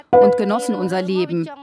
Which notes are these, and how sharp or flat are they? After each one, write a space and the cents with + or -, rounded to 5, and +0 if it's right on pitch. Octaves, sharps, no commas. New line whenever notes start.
B4 +0 F#5 -40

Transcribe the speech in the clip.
und genossen unser Leben.